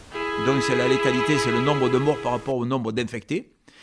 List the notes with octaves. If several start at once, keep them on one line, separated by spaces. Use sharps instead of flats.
E4 G#4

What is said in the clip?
Donc c'est la létalité, c'est le nombre de morts par rapport au nombre d'infectés